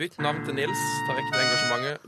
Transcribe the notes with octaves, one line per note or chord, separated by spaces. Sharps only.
C#2 A#2 D3
A#5
D#5 F#5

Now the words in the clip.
bytt navn til Nils. Ta vekk det engasjementet.